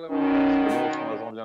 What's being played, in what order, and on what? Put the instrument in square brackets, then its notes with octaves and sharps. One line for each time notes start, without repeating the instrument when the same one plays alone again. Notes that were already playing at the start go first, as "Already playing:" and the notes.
[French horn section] B2 D#3 [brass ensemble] C#4
[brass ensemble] C#4